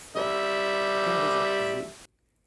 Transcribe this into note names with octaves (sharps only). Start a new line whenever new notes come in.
G3 E5